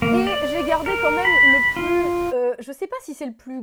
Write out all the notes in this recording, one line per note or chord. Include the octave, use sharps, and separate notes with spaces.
A#3
D5
A#4
B5
F4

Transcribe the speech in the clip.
Et j'ai gardé quand même le plus, euh, je sais pas si c'est le plus